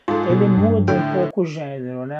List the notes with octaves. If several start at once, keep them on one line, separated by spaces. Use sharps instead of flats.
G#2 F4 A4
B2
G2
A2 D3 G5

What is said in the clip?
ele muda um pouco o gênero, né?